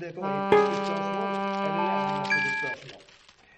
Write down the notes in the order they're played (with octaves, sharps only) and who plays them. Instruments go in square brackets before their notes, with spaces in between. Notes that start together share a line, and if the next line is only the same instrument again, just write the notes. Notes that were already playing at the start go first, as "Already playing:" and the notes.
[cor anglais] G3
[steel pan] G#4
[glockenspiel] A5
G#6 D7